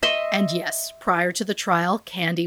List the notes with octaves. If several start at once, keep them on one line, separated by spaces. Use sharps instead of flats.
D#5 E5 C6 C#6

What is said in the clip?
And yes, prior to the trial, Candy